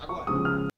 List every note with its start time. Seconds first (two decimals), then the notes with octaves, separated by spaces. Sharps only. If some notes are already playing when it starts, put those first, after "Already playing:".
0.09 C#6
0.27 C#3 F3 G#3 D#6
0.45 F6